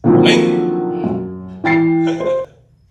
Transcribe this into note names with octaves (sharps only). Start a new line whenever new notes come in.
D3 D#3 F3 F#3 A#3 C4
F#2
E3 G5 A6 C7
C5